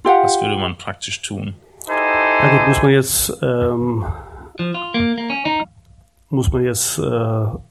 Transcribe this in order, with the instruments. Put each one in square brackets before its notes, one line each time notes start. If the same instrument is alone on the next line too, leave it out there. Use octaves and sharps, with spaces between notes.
[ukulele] F4 G4 F5 F#5
[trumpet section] D#4 E4 G4 A4 C5 G#5
[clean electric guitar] F3
F4
A#3
A#3
C#4
D#4